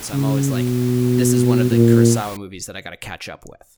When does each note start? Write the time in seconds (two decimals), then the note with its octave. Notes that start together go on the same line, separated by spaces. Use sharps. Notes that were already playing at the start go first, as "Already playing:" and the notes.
0.13 C#3
0.52 B2
1.71 A#2